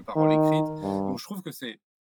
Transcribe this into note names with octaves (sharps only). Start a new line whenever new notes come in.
D#3
G2